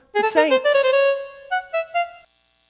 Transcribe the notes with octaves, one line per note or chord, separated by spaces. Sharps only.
G#4
A4
A#4
C5
D5
C#5
C5
C#5
F#5
E5
F5